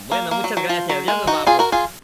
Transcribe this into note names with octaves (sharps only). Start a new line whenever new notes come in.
A#3
A#3
F#3
F#3
F3
F#3
G#3
D#4 F#4
F4 G#4
F#4 A#4
F4 G#4